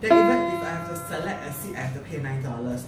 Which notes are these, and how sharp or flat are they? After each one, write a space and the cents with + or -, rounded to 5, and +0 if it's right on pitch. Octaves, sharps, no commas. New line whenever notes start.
F4 -40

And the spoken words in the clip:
Then even if I have to select a seat, I have to pay nine dollars.